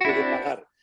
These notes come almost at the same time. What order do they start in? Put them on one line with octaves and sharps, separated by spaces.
F#4 E4 D4 C4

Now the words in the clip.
puede pagar